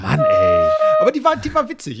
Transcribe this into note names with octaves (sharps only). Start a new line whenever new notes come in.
D#5
D#5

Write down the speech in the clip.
Mann, ey. Aber die war, die war witzig.